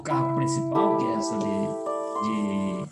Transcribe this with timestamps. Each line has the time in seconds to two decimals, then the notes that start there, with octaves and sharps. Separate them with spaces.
0.10 E4
0.75 A3 E4 G4 E5
1.86 D5
2.15 C6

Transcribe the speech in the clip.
cargo principal, que é essa de, de